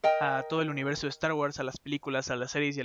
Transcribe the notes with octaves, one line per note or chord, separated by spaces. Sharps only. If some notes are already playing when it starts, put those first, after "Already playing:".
A#4 D#5 G5